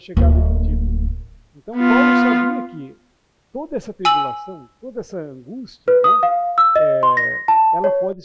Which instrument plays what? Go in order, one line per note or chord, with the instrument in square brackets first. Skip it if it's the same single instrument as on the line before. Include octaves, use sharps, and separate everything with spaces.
[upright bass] D1 A#3
[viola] B3 F4
[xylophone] G#5 E6 F#7
[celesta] B4
D#6
F5
E6
D#5
C6
A#6
A5
C#5